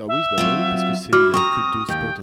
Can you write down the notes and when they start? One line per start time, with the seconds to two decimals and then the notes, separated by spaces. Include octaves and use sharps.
0.08 E5
0.38 F#3 C4 F4
1.13 E4 F#4 D6 F6
1.34 C4 G5 A#5 C#6 D#6
1.89 D#2 G5